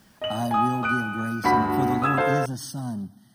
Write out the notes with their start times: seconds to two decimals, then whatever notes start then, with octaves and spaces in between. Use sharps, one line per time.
0.22 D#5 F#7
0.51 G#5 D#6
0.83 D#6 F#6 D7
1.44 D2 G2 F#4 B5 B6
2.02 D#6 E6 G#6 E7
2.17 A4 C5 F5